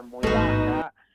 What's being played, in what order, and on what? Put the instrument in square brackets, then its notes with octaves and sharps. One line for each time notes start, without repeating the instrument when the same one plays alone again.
[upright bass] A1 G#2 [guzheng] B2 F#4 [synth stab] A3 A4 [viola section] D#4